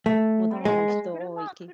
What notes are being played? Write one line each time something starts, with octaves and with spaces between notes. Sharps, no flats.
A3
G#3